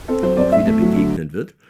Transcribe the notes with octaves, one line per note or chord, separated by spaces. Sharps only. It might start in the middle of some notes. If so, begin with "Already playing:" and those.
C4 A4
F#3 C5
C4 D5
A2 E5
A3
F#3
D3